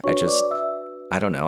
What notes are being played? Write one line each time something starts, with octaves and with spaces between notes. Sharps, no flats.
D4 F#4 B4 C#5 C#6
D5 D6
E5 E6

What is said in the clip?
I just I don't know.